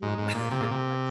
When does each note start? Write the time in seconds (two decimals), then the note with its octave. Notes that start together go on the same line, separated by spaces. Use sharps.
0.02 G#2
0.18 G#2
0.34 A#2
0.51 C3
0.61 A#2
0.71 C3